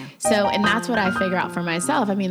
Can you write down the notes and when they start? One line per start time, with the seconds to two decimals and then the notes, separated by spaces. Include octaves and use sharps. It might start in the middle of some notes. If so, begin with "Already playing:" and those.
0.25 A#2 D#5 G5
0.44 G5 A#5
0.64 F3 D#6 G6
0.94 G6
1.03 A#2 F6
1.16 D#6 G6
1.43 F3
1.83 C3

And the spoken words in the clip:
So, and that's what I figure out for myself. I mean,